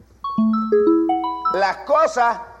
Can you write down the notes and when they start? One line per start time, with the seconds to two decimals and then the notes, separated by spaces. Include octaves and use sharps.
0.24 C#6
0.38 A3
0.53 E6
0.72 G#4
0.87 E4
1.09 F#5
1.24 B5
1.45 E6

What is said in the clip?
Las cosas,